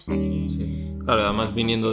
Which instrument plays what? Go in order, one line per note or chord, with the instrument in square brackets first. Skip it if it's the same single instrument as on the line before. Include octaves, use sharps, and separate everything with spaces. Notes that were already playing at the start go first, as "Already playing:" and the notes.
[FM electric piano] D#2 D#3 G3 C#4